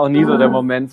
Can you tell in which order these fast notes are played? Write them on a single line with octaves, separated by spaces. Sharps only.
F#4 G#3 A#3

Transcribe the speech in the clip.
auch nie so der Moment